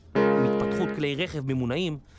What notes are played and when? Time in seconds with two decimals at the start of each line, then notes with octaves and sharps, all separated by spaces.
0.15 C#3 G#3 F4 A#4